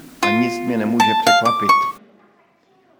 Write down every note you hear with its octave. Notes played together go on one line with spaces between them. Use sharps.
F4
A5
F5
D6
C#6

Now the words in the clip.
a nic mě nemůže překvapit.